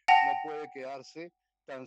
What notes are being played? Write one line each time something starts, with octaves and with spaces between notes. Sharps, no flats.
F#5 G5 A5 A#6 F7